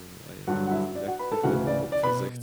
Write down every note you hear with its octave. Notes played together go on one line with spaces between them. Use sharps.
G2 D3 F#3 F#4 F#5
F#5
E4 E5
D5
F#4 F#5
B4 B5
A4 A5
D2 C#3 E3 F#4 F#5
D5
D5
B4 B5